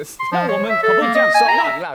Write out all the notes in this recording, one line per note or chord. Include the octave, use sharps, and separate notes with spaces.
C6
F3
C#5
E5
A4
A#3
D#5
G#5
A#5
E5